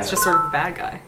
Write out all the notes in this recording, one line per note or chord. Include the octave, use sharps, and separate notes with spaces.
C6
F#6
A5
E6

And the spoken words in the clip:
It's just sort of a bad guy.